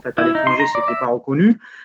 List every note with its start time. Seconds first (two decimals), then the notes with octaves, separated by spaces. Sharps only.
0.18 E4
0.35 D#4
0.47 C6
0.60 A#5
0.75 D5
0.88 E5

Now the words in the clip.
fait à l'étranger, c'était pas reconnu.